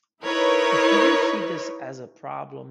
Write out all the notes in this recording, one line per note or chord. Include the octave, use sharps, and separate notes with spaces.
D#4 E4 A#4 B4 C#5